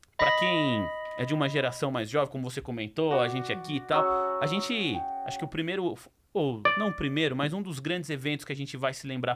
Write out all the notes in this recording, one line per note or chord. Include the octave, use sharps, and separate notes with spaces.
D#5 B5 A#6 B6
F#4 D5
C#4 F#4 G#4 A#5 C#6 E6
G5
D5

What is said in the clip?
para quem é de uma geração mais jovem, como você comentou, a gente aqui e tal, a gente, acho que o primeiro, ou não o primeiro, mas um dos grandes eventos que a gente vai se lembrar